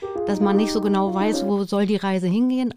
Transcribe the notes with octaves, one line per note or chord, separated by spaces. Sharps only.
G4 A#4
F4 G#4
D#4 G4
F4 G#4
D#4 G4
F4
D#4
C#4 F4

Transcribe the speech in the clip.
dass man nicht so genau weiß, wo soll die Reise hingehen.